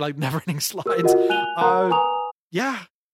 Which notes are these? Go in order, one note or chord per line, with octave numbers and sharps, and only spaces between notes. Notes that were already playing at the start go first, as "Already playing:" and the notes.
G4 A#4 E6
F4 F#4 A#4 D#5 F#5
G#5 F#6 D#7 F7 G7
A#4 F#5 A#5 F#6
B4 G#5 A#5 C#6 D#6 F7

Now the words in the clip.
like never ending slides. Uh, yeah,